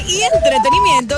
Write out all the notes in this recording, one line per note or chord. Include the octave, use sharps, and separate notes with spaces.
F#5
E5
E5
A5
B5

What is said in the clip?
y entretenimiento